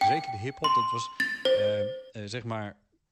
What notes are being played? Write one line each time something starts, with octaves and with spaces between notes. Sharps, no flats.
G5
C6
A6
C5